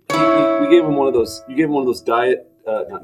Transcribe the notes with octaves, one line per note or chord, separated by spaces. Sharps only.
E4 C#5